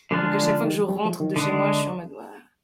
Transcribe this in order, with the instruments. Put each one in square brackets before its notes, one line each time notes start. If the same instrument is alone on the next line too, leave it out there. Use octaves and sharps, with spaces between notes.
[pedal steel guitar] D3 G#3 D4 F4 [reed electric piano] F3
[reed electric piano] F3
D#3
F3
G3
F3
D#3
[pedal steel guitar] D3 G#3 D4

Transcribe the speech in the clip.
Donc à chaque fois que je rentre de chez moi, je suis en mode